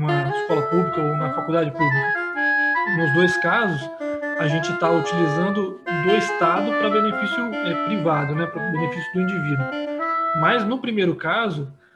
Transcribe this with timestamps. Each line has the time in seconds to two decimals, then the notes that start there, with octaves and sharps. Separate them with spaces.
0.09 F4 A5
0.24 F4
0.29 G#4 G#5
0.50 A4 E5
0.71 A4
0.92 F4
1.19 C4
1.32 D4
1.53 E4
1.73 E4
1.80 B5
1.91 G#4 A5
2.03 G#5
2.15 F4 F5
2.35 D4 G#5
2.57 D4
2.75 F4 B5
2.87 A5
2.98 G#5
3.81 E4
4.01 D4
4.22 D4 A5
4.36 D4 A5
4.49 E4 G#5
4.63 F4 F5
4.84 G#4 F5
5.05 D5
5.87 F4 C5
6.08 F4
6.29 G#4
6.42 F4
6.56 D4
6.70 D5
6.91 E5
7.11 C4 F5
7.31 E4
7.52 D4 F5
7.73 E5
8.14 C5
8.35 D5
8.56 A3 G#5
8.76 B3 B5
8.96 A5
9.17 F5
9.59 C4
9.72 D4
9.87 D4
9.99 E4 E5
10.42 E4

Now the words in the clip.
escola pública ou na faculdade pública? Nos dois casos, a gente está utilizando do Estado para benefício é, privado, né, para benefício do indivíduo. Mas no primeiro caso,